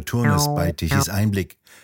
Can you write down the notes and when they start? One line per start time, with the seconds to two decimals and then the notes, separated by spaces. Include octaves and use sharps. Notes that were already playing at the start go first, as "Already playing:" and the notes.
0.24 D3
0.91 C#3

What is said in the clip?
Turnes bei Tichys Einblick.